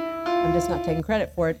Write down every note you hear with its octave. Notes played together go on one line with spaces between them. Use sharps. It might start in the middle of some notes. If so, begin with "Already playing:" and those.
Already playing: E4
F4